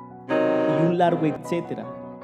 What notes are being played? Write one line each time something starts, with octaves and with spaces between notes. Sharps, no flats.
C3 D#3 F#3 C4 D#4
C3 D#3 G#3 C4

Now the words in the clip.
y un largo etcétera.